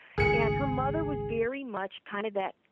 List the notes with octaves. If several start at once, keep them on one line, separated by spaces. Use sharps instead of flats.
G#1 C#2 G#4 C#7